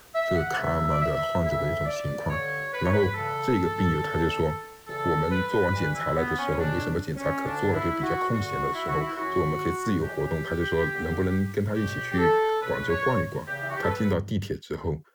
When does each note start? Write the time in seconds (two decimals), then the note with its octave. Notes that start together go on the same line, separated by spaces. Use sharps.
0.14 E5
0.35 F#5
0.57 C#2 C#3 E3 E5
0.89 D5
1.00 E5
1.43 D2 C#3 E3 E5
1.86 D5
2.29 G2 D3 C#5
2.72 B4
2.83 C#5
2.93 B4
3.14 E2 C#3 E3 A4
4.01 E2 D3
4.87 E2 C#3 E3 A4
5.30 B4
5.72 G2 E3 B4
5.94 E4
6.16 B3
6.37 C#4
6.58 C#2 B2 D4
7.15 C#4
7.45 D2 D3 D4
7.74 E4
8.02 F#4
8.30 E2 D3 F#4
8.74 E4
8.87 F#4
9.00 E4
9.16 F#2 E3 F#4
10.02 F#2 E3 G4
10.88 D3
10.93 G2
11.74 C#2 B2 G4
12.11 G4
12.18 A4
12.60 C#2 B2 B4
12.88 C#5
13.46 E2 C#3 E3 G4
13.61 E4
13.69 F#4
13.75 G4
13.82 A4
13.89 B4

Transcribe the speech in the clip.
这个卡尔曼的患者的一种情况。然后这个病友他就说我们做完检查了的时候，没什么检查可做了，就比较空闲的时候，就我们可以自由活动。他就说，能不能跟他一起去广州逛一逛？他进到地铁之后，